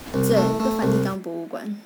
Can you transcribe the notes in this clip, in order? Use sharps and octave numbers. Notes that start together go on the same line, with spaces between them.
C2
A3
A3
C2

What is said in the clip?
整个梵蒂冈博物馆。